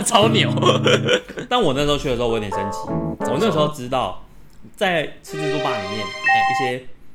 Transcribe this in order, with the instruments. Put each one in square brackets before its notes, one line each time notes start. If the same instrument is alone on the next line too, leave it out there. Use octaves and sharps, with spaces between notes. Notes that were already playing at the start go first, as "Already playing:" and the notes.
[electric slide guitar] A2 C#3 C#4 D#4 E4
[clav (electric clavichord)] G#4
A4 C5 C#5 D#5 A5
D#2 E3 A3 C#4
G#3 C#4 A4 C5 D5 F#5
C#5 F5
F3 G3 G4
[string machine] G4 D#5
C6
[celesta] G5 A#6 E7